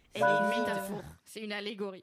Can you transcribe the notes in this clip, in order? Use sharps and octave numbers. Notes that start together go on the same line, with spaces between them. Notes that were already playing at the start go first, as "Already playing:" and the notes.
D5 F5 B5 F#6